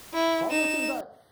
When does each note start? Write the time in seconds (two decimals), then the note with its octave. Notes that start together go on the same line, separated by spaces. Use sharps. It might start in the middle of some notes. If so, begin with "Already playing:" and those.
0.14 E4
0.50 D#4 E7